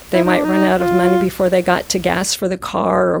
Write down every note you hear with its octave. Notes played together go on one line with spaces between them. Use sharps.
E4
D#4
D4
D#4
F4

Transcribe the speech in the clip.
They might run out of money before they got to gas for the car or